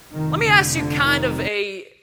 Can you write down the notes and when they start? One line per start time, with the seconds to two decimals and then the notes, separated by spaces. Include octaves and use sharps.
0.13 F1 F2 C3 D#3
0.44 D3
0.75 D3
1.06 D#3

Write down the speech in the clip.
let me ask you kind of a,